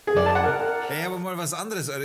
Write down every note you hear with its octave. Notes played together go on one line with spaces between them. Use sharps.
G#4
D5
A5
F#5
A#4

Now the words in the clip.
Ja. Ey, aber mal was anderes, Alter.